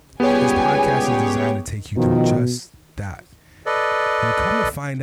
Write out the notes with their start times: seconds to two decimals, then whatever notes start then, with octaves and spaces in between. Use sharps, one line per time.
0.20 C#2 G3 B3 G4 G#4 C#5 G5 G#5
1.97 B2 D#3 F3
3.66 A4 B4 D5 D#5